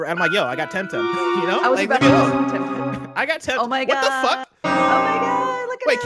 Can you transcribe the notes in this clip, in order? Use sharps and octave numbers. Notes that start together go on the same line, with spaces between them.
F6 F#6 D#7
E4
F4 F#4 A#5 D6
C3 C#4 D#6
F#2 C3 D#4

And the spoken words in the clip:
right? I'm like, yo, I got Temtem. you know, I was like, leave me alone. Temtem. I got Temtem. Oh my god. what god. the fuck? Oh my god, look at Wait, him.